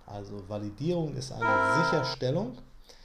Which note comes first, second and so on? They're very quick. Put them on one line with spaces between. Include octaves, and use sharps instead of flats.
A#4 E4 C4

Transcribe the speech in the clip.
Also Validierung ist eine Sicherstellung.